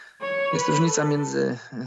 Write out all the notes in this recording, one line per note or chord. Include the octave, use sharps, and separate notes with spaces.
C#5
B4
A4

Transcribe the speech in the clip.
jest różnica między